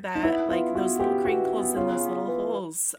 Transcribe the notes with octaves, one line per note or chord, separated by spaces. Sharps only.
D#4
B3 E4
B3 F4
B3 F#4
E3 G4
E3 F#4
B3
C#3 F4
B3
E3